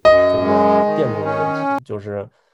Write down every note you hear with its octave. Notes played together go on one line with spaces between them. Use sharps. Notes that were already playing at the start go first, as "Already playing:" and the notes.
F#2 D#5
G#3
D#3
C#4